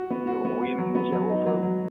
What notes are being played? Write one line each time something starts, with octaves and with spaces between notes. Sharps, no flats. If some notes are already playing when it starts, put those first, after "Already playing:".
Already playing: F#4
B3
F#4
B3
F#4
F#3
B3
F#3
D#4
F#3
F#3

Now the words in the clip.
digo, como bien decías vos, fue un,